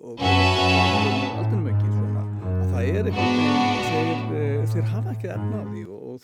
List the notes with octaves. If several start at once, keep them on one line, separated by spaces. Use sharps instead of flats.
F#2 C#4 F#4 B4 E5 A5
F#2
G#2
A2
G#2
F#2
G#2 B3 D4 F#4
A2
G#2